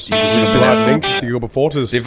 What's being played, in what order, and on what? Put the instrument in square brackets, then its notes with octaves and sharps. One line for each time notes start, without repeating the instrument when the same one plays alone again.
[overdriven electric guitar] A3
G3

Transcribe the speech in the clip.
Så skal hvis, hvis du har et link, hvis de kan gå på Fortis, Det